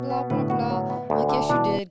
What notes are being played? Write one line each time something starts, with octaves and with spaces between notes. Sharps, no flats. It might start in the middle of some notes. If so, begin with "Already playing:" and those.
Already playing: B2
B3
A2 D3 B4
F#4
F#3
B3
D2
D3
B2 E3 D4